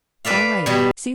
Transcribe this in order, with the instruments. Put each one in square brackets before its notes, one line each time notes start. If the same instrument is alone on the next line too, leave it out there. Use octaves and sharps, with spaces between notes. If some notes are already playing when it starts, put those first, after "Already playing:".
[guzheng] B4 D5 E5 F5
B2 G3